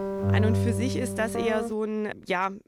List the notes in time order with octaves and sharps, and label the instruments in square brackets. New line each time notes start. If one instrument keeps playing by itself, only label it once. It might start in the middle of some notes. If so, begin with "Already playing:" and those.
Already playing: [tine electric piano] G3
[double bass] G2
[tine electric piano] A#3